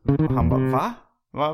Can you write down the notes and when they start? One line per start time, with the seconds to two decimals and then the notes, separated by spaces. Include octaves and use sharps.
0.08 C#3
0.19 D#3
0.30 C3
0.40 E2
0.51 C3